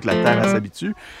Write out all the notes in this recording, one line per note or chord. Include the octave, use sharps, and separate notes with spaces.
F3 A3
G#3
A#2
G3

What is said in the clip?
que la terre s'habitue.